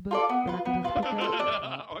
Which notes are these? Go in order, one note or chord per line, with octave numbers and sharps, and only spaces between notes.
F4 A4 D5
B3
F4 B4
B3
F4 B4
D4
F4 A4
D4